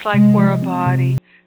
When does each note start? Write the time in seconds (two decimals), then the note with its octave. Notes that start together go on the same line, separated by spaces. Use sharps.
0.13 C3 G#3
0.37 F3
0.62 C4
0.87 C3